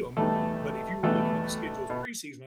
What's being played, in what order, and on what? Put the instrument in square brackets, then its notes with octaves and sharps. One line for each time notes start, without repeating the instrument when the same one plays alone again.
[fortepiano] E2 B2 G3 A3 B3 D#4 A4
E2 B2 G3 A3 B3 D#4 A4
B2